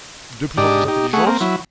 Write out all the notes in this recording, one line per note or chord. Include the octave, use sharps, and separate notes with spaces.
G#2 D4 G4 D5 D#5
D#4 G4
A3 G#4 F#5 C#6
A#3 C4
F#3 E4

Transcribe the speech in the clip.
de plus en plus intelligentes.